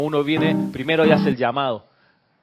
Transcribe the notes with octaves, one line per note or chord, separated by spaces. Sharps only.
C3 E3 G3 D#4
G2 E3 A3